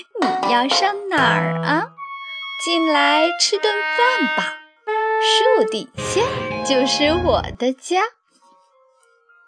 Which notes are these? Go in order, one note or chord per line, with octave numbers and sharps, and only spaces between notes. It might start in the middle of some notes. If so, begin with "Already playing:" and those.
F#4
G3
F3
E3
C#6
F5
D#4
A4
G#2 B2 G#3 G4 C5
D#2 A3 G#5
A#1 E2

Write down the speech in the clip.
你要上哪儿啊？进来吃顿饭吧，树底下就是我的家。